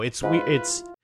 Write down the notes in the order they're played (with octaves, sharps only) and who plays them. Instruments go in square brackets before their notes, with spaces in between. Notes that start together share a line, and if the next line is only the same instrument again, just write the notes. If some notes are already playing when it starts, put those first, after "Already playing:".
[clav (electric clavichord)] G#2 [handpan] E4 F4 [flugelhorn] B4